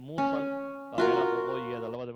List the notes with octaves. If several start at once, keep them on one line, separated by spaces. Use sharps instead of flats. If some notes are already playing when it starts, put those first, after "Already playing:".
C#4
F4 F#4 A#4